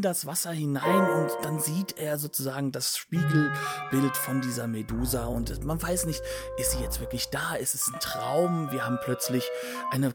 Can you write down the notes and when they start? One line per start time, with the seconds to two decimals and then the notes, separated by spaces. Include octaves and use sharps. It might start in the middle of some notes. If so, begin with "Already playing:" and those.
0.83 F4 A#4 C#5 D5 A#5 C6
3.16 D3 G#4
3.63 F#5 D6 E6
3.91 C5
4.15 C#5
4.89 G#1
5.90 C5
6.65 A#1
7.82 D6
7.94 E5
8.11 F#5
8.44 D6
8.68 C#5
8.89 E6
9.04 B4
9.24 D#5
9.44 C#7
9.63 B3
9.75 C6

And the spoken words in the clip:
das Wasser hinein und dann sieht er sozusagen das Spiegelbild von dieser Medusa und man weiß nicht, ist sie jetzt wirklich da? Ist es ein Traum? Wir haben plötzlich eine